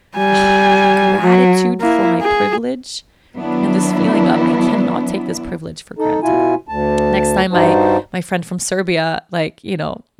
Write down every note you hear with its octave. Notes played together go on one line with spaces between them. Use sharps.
G3 G#5
F#3
A#3 E4
G#4
D#3 F#3 B3 D4 E4
D#4 A4
B2 E4 F4 G#5
D2 A5
G2 D#4 F#4 C5 A5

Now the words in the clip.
uh, gratitude for my privilege and this feeling of I cannot take this privilege for granted. Next time my my friend from Serbia like you know